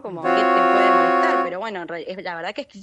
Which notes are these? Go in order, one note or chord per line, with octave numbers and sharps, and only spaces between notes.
C4 F4 F#4 C#5